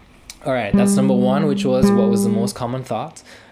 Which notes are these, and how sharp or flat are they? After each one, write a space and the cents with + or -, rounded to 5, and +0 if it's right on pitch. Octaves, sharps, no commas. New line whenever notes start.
G3 +25
G3 +35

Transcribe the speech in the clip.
All right, that's number one, which was what was the most common thought.